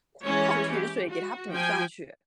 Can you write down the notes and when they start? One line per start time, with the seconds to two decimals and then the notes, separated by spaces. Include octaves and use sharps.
0.23 E3 G#3 C#4 C#5
0.71 G4
1.08 F#4
1.54 F3 G5 G#5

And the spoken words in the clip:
矿泉水给它补上去。